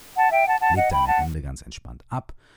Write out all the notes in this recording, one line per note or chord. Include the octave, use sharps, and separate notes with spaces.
F#5 A5
E5 G5
F#5 A5
F#5 A5
D#5 F#5
G5 B5
F#5 A5